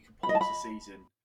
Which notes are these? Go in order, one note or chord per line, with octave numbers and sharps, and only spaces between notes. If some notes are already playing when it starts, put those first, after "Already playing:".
B5
D#5
A5
B5